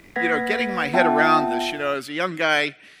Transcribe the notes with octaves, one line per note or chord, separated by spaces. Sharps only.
A#3 B4 F#5 G#6 A#6 B6
B3 F4 E5 F#5 G5 A5